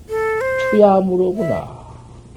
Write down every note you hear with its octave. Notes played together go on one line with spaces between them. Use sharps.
A4
C5
E5